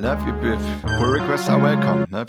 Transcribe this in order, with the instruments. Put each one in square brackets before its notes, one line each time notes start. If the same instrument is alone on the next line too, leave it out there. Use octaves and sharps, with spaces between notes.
[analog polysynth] D2 G#3
D#2 A2 G6
F#3 F4
[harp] C#3 G#3 C#5